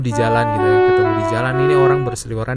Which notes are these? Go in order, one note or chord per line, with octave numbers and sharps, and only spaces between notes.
D4
F#4
E4
F#4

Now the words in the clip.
di jalan gitu ya, ketemu di jalan ini orang berseliweran